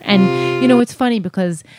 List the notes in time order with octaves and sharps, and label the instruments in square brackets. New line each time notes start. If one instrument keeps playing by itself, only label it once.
[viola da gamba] C3 F4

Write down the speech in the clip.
And, you know, it's funny because